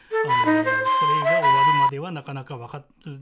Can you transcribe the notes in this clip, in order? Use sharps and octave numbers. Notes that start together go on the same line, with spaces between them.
A4
B5
D#4
C5
C6
E5
B5